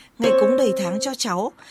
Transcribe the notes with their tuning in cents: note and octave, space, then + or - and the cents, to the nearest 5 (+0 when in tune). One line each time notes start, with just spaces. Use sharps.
C4 +10 C#5 +0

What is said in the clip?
ngày cúng đầy tháng cho cháu,